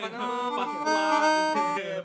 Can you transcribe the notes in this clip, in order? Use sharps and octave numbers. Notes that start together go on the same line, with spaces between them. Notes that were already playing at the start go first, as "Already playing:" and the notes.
B3
D4
B3
D4
D#4
D4
D#4
D4